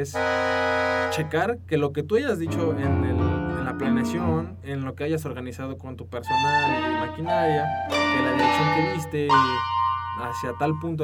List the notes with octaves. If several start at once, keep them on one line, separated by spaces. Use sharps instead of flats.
C4 A#4 D#5 F#5 G#5 B5
G#2 G#3 C#4 D4 E4
F2 F5 C#6 D7
D2 F#5 D6 F6
F#4 D#6
G#3 A#3 E4
F#2 G4 D#7
A5
D#4
E5 F5 G5 A5
D4 C5 D5 A#5 D6
B4 G#5 A5
A#5 C6 D6 F#6